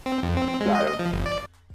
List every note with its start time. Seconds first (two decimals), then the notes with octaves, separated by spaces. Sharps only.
0.06 C4
0.23 F2
0.36 C4
0.48 C4
0.60 G#3
0.75 D#5
0.88 D#5
0.99 F3
1.13 G1
1.26 D5